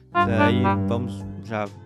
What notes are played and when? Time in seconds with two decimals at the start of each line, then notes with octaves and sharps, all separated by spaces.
0.15 G2 F4
0.39 D4
0.64 G3